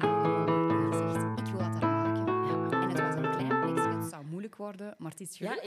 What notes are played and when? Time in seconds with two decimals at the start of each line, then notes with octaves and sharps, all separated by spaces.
0.03 A2 G#4
0.25 E3
0.48 E3
0.70 A2
0.92 E3
1.15 A2
1.37 A2
1.60 A2
1.82 A2 E4
2.05 A2
2.27 A2 F#4
2.50 E3
2.72 C3 A4
2.95 D#3 A4
3.17 C3
3.24 A4
3.39 C3
3.51 A4
3.62 E3
3.77 A4
3.84 A2